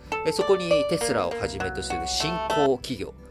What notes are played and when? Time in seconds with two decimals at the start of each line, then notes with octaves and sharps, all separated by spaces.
0.12 A4
0.41 D5
0.71 D5
1.01 A#3
1.31 A#3
1.60 F#3
1.90 F#4
2.20 A3
2.50 A3